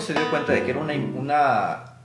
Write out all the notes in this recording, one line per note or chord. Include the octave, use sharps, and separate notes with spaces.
A3 B3 D#5 A5
F#2 G3 A#3 D4 F4 F#4 F#6 D7
C#3 G#3 A#3 D#4 F#4